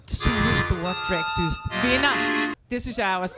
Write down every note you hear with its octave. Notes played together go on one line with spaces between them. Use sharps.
F2 D3 F4 G#4 D6 G#6
A5 D#6 F6
D2 A#2 A#3 F4 G4 D#5
A3 A#3 D4 F4 F#4 G#4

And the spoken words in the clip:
Zulu store dragdyst. Vinder. Det synes jeg også.